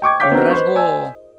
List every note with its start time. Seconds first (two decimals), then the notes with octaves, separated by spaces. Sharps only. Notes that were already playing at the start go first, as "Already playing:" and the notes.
0.02 G5 C#6 D6 G#6
0.20 C#5 F5 G5 D6 G6 B6
0.31 B3 C4 D4 D#4 F#4 A#4
0.51 B4 C5 C#6
0.75 C5 D5 G#5 E6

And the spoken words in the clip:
un rasgo